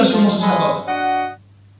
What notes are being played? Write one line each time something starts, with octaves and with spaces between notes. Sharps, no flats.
F3
C3 G#3 A4 D#5 G#5 B5
D4 F#4 D#5 F#5